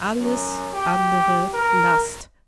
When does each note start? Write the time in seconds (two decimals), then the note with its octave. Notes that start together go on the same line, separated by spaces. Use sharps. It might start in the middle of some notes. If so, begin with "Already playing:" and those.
0.19 F#2
0.74 G4
1.54 A#4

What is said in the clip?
alles andere lasst